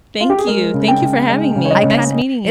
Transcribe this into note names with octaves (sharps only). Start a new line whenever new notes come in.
F4
G4
G#4
G#3 A#4
C#3
G5
C#3
G#3
C#3
C#5
D#5
C#3